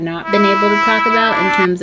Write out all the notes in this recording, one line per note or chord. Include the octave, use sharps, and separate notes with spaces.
E4
D4